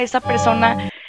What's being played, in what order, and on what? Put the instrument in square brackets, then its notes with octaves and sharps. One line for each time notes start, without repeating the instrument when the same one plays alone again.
[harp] F#1 G2 [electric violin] D5 G#5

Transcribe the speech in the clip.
esa persona